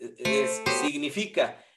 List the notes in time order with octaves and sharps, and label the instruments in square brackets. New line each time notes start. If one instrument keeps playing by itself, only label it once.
[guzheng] A3 [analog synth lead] C5
[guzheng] B3 G4 C5 [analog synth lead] F#4